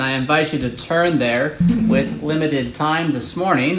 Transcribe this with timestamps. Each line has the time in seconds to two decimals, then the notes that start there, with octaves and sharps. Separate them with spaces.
1.60 F3
1.69 A#3
1.78 A3